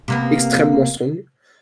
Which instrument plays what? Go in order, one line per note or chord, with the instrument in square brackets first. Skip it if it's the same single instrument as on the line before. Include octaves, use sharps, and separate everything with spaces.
[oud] C3 A#3 B3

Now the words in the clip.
extrêmement strong,